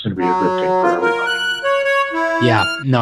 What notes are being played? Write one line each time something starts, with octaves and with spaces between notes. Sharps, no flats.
F#3
F4
A#4
F#6
C#5
C#5
E4
F6